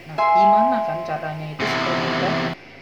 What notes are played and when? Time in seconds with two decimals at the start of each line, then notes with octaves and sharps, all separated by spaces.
0.18 E5 G#5 C6
1.60 E2 C3